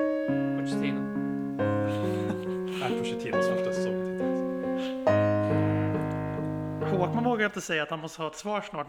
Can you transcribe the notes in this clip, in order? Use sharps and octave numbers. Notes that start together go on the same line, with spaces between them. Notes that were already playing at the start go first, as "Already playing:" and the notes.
Already playing: D#4 C#5
C#3
G#3
C#3
G#2 C5
F#3
F#3
A#3
F#3 C#5
F#3
C4
C4
G#2 D#5
G#1
G#1
G#1
D#3